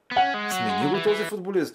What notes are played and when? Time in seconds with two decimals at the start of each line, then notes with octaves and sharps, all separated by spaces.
0.11 B3
0.16 C#4 F#5
0.34 G#3
0.52 F#3
0.69 G#3
0.82 F#3
0.95 E3
1.08 E3